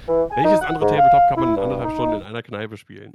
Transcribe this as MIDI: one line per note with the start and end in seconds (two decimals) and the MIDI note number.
0.08 0.23 52
0.31 0.41 80
0.44 0.55 63
0.61 0.74 78
0.81 0.97 44
0.98 1.29 77
1.36 1.54 64
1.55 1.81 43
1.84 2.14 63